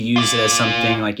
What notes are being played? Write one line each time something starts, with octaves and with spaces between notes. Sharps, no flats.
F4 D5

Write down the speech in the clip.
use it as something like